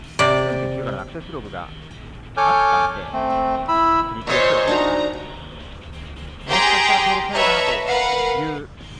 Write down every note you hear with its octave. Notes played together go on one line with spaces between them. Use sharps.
C3 D5
A4 C#5 G#5 D6 F6 G6
A3 C4
E4 B5 E6
A#2 C5 C#5 D#5
D4 D#4 F#4 A#5
G4 G#4 G5 A#5 C6
B4 C#5 D#5 E5 A5 A#5
A#4 B4 F5 F#5